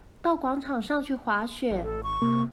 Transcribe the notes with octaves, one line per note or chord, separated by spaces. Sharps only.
A1
A4
G#1 C#6
C3 A#3